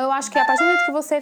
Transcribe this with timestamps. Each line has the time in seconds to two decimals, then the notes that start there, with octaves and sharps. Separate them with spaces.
0.35 A5
0.47 A5
0.58 F5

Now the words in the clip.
eu acho que a partir do momento que você